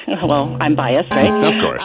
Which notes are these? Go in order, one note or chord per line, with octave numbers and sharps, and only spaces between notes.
C3 A#3
G#3 A3 G5